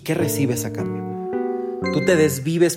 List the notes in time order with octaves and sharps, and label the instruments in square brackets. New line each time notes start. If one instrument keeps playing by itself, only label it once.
[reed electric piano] A2 D4 A#4 [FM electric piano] A3
[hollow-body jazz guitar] F#3 [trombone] F#4
[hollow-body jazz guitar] B3 [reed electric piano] G4
[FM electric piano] F#2 C5 C7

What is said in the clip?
qué recibes a cambio? Tú te desvives